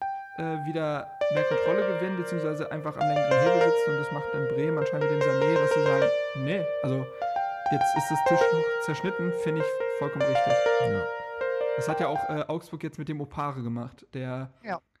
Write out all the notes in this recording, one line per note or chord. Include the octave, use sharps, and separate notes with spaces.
G5
D5
C5
A#4
C5
D5
F5
D5
C5
A#4
A#4
C5
A#4
C5
A#4
C5
A#4
C5
D5
F5
G5
G5
G5
A#5
C5
A#4
C5
A#4
D5
F5
D5
A#4
C5
D5
G5
F5
G5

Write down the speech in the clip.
äh, wieder mehr Kontrolle gewinnen, beziehungsweise einfach am längeren Hebel sitzen und das macht dann Bremen anscheinend mit dem Sané, dass sie sagen, nee, also jetzt ist das Tischtuch zerschnitten, finde ich vollkommen richtig. Ja. Das hat ja auch äh, Augsburg jetzt mit dem Opare gemacht, der ja.